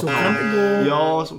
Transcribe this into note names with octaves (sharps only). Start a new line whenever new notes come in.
C#3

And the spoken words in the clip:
Så att ta. kan det gå. Ja, så